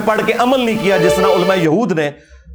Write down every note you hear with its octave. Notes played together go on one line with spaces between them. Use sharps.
A4 D5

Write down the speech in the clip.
پڑھ کے عمل نہیں کیا جس طرح علماء یہود نے